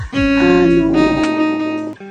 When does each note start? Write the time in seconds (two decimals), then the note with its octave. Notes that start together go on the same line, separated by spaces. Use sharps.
0.13 C#4
0.95 D#4
1.36 D#4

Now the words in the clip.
あの